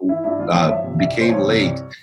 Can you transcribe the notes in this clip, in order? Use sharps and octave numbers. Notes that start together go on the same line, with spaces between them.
E3 E4
G2 E4
G#1 F4
G#1 C#5
F3 E5
C3
C2 E5
C2
C5
F3 C#5
C3
C2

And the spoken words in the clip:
uh, became late,